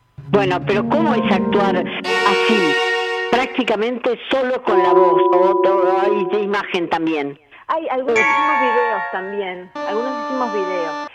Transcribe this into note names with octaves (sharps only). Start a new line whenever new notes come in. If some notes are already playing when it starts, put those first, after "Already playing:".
C#3
C#4
D3
C#4
A#3
A3
C5
G3
A#4
F#3
C#4
F#4 A#4
F4 F#4 C#5 F#5 B5
C#5 F5 A5 A#5 B6 C#7 D7
D4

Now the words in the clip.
Bueno, pero ¿cómo es actuar así? Prácticamente solo con la voz o, hay de imagen también. Hay algunos hicimos videos también, algunos hicimos videos.